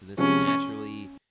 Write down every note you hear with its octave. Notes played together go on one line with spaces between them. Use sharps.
C3 F3 G#3 C#4